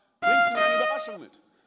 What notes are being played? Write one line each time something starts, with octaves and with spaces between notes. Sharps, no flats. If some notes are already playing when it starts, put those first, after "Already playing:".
F5
D#5